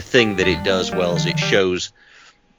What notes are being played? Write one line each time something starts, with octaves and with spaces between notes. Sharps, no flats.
G4
D4
G3
A#3
F3 G3
D#3
D4
D3
G3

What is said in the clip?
thing that it Mhm. does well is it shows